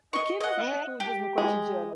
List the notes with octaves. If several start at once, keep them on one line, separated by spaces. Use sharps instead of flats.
D#5 C#6
D#5 F#5
G4
G#3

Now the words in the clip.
pequenas é. atitudes no cotidiano